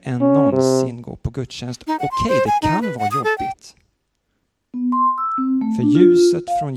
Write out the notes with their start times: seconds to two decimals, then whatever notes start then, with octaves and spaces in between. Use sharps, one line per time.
0.21 C#4
0.52 C3
1.87 D#4
2.00 F#5
2.11 C6
2.28 C5
2.47 G#5
2.62 D#4
2.82 B4
2.98 F#5
3.11 D#6
3.24 A4
3.38 G5
4.74 B3
4.92 C6
5.18 E6
5.38 C4
5.61 A3
5.83 D4
5.95 F4
6.48 F5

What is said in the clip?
än någonsin gå på gudstjänst. Okej, okay, det kan vara jobbigt. För ljuset från